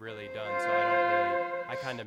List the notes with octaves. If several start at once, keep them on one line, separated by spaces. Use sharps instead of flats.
C5
F4